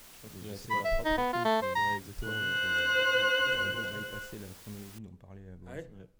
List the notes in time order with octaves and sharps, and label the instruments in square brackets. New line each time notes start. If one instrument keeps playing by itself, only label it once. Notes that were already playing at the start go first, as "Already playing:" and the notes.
[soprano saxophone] B5
E5
D#4
B3
F4
A3
C5
A#5
[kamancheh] C5 F#6